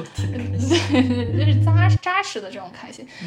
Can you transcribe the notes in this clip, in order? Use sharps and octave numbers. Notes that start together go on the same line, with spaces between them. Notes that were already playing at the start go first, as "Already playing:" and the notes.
G2
G#2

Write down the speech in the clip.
对，就是扎扎实的这种开心。